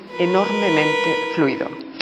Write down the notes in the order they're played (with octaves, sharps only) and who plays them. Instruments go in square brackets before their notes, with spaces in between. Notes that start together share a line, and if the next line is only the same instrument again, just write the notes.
[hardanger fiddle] A#4 B4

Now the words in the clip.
enormemente fluido.